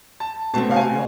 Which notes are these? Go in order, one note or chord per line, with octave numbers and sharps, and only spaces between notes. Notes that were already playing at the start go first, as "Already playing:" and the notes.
A5
B2 A3 C4 A5
F5
G#5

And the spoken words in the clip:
Carl Jung.